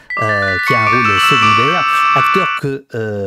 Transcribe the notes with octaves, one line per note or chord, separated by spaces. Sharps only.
B6
D6
A6
F#6
B6
B6
C#6 D6 C#7
D6 D7
G6
E6 E7
D6 F#7
E6 E7
D6 D7
G6
G6
F#6
F#6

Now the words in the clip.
euh, qui a un rôle secondaire, acteur que